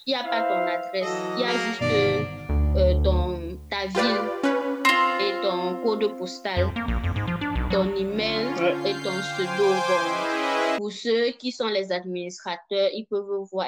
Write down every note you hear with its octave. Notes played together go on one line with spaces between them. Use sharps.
E4 B4 C5 E5 F5
E3 F#3 A4 D#5
A#3 G#4
G1 G#2 B2 D#3 D4 D5
D2
F4 G4 B4 D5
C#4 B4
C4 F4
F2
A#3
A#1
F2
G#2
F3
D4
B1
F#3
D3 C#4 F4
F5 G6 C7
C5 G5 G#5 C6 D6
C#4 E4 G#4 B4 D#5 E5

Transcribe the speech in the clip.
Il n'y a pas ton adresse. Il y a juste euh, ton, ta ville et ton code postal, ton email et ton pseudo. Bon, pour ceux qui sont les administrateurs, ils peuvent voir.